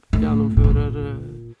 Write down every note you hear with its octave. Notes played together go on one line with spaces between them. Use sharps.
A2
A#2
A2
A#2